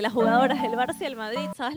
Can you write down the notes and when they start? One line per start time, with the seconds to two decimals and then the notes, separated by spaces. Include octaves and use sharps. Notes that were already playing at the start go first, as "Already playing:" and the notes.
0.20 F#3 A3 C#4 C#5
0.39 F#5
0.59 A5
1.36 F#3 B5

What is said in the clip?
las jugadoras del Barça y del Madrid sabes